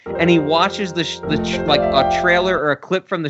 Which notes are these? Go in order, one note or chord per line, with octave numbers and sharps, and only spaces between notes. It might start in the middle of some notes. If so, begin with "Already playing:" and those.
F2 C3 G3 A#4
C5
A#4
F1 F2 C3 F3 A3 A#4
C5
D5
F5
E5
G5